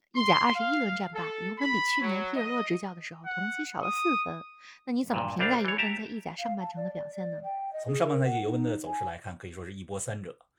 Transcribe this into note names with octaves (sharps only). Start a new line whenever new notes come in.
C6
F5
A4
B5
F#3
D#5
F#5
D#6
G2 A#2
C2 G3 D4 F5
E3 C#5
G4 E5 A5 A#5
F5
A5
D5
D5
D5
G5
D#5
G#4
A#4
F#5
D#4
G#5